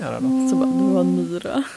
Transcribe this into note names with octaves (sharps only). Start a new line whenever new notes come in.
C4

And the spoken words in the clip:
göra då. Så bara, du var en myra.